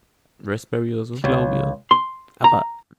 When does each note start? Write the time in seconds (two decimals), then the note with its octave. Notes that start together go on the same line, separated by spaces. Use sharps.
1.24 C#2
1.91 C6
2.44 A#5